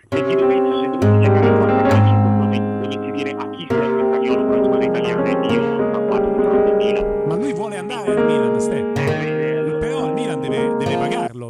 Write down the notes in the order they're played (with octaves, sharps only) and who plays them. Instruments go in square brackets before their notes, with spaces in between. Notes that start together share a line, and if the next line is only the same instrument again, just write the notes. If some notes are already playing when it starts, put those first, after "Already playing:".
[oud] C3 [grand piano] C#4
[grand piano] C4
C4
[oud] G#2 [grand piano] G#3
[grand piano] G3
A#3
G#3
A#3
C4
C#4
[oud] G#2 [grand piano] C4
[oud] C3 [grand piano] A#3
[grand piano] C4
G#3
G#3
G3
F3
F3
C#4
C4
[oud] C#3 [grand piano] A#3
[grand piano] G#3
G3
G#3
G3
G#3
G#3
A#3
[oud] C#3
D#3
[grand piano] C4
G#3
A#3
[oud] F3